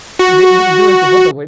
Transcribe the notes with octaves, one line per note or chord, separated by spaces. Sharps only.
F#4